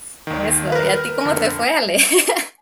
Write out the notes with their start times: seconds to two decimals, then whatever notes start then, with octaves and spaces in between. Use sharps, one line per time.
0.27 D#2 D#3
0.72 B4
0.75 A#4
1.25 F2 D3